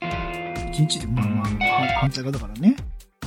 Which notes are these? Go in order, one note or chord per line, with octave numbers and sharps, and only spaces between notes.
E2 F4
G#2
F4 D5 F#5
D5 F5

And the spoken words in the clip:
一日で、まあまあ、反反対側だからね。